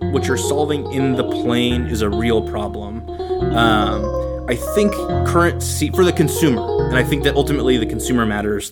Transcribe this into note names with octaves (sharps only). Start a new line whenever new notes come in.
F#2 F3 F4
F#4
A#4
G#4
G#4
F4
D#4
F4
D#2 D#3
F4
F4
F#4
F#4
C2 C3 F3 F4
D#4
F4
C#5
C5
C5
C5
C#5
D#5
C#5
C#5
F4
F2 C3 F3 F4
F4
F#4
G#4
A#4
A#4
F4
G#4
C2 C3 D#3 A#4
G#4
F#4
D#4
F4
F4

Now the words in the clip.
what you're solving in the plane is a real problem. Um, I think current C- for the consumer, and I think that ultimately the consumer matters